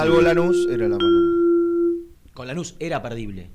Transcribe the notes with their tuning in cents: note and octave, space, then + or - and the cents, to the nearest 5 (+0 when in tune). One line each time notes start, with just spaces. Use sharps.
F4 +10
F4 -35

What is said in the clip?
Salvo Lanús, era la mano. Con Lanús era perdible.